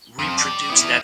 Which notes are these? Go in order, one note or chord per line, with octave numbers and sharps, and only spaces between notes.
F2
G4 D5
B3 E4